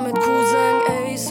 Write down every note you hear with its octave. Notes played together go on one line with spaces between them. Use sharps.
A#4